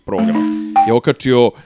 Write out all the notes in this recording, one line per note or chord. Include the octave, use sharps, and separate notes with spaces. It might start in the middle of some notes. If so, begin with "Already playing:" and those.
A3
D#4
G5